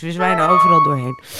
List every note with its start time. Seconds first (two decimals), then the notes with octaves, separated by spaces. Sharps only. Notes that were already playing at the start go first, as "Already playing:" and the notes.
0.19 A4
0.29 E5
0.39 D#5
0.49 C#6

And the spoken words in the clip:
We zwijnen overal doorheen.